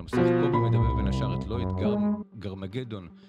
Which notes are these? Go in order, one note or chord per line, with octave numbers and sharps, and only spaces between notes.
B2 F3
A#2 B5
C2
F#2
G#3